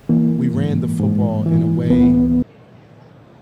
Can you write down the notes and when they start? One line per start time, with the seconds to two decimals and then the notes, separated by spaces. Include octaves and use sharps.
0.09 E3 A#3
0.54 G#2
0.99 G#2
1.46 E3
1.90 C#2 B3